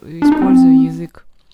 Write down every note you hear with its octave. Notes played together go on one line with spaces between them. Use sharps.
D4
D#4
C4